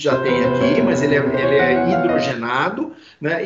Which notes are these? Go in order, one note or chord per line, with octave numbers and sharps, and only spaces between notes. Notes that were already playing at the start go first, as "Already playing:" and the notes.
C3 C5
E2 B4
C3 C5
C3 C#5
E2
C3
C3
C3
C5
E3 C#5
E2 F#5
E3 F#5
E2 F5
D#5